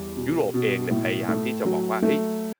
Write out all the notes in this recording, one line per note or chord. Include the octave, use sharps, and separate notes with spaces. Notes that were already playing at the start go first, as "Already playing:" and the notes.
Already playing: E2 G3
B2
B2
A2
A3
F#3
A3